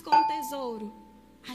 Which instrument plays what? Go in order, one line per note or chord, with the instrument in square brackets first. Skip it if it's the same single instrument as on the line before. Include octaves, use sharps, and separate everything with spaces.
[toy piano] A5